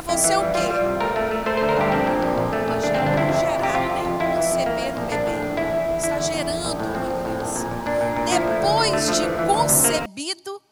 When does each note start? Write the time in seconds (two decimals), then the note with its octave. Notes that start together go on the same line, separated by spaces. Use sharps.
0.09 F2 E4
0.24 E3
0.40 G3
0.55 G3 F4
0.70 G3
0.85 C3
1.00 A3 A#4
1.16 A3
1.31 A3
1.46 A3 C5
1.57 D3 C5
1.69 A#4
1.77 G2 G4
1.92 A#1 C4
2.07 A#2
2.22 A#1
2.38 A#1
2.53 A3
2.68 A#1
2.83 G1 D4
2.95 G1 C4
3.06 D4
3.14 C3 E4
3.29 F2
3.44 F2
3.59 C3 G4
3.75 C3 F4
3.90 F2
4.05 F2
4.20 F2 E4
4.36 E3
4.51 F2
4.66 A#3
4.81 A#3
4.97 A#1
5.12 A#1 D4
5.27 A2
5.43 A#1
5.57 E2 E4
5.73 E2
5.89 E2
6.04 D3 E4
6.19 E2
6.34 E2
6.49 A#1
6.65 A#1
6.79 A2
6.95 F3 C4
7.10 A#1
7.25 A2
7.40 A#1
7.56 A#2
7.71 A#2
7.86 A#2 D4
8.01 A#2
8.16 A#2
8.32 F3 E4
8.47 A3
8.63 D2
8.77 D3
8.93 A3
9.08 F3
9.23 E3
9.39 E3
9.54 D2
9.69 C3
9.84 A#3